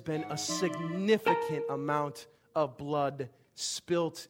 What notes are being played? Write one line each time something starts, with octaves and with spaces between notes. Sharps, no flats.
G#2 F#5
F3 D#4 D5 E5 C6
A#4 A5 A#5